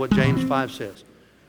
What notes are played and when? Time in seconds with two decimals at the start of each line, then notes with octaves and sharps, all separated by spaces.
0.11 G#3
0.18 D#3
0.24 B2
0.30 E3
0.37 C4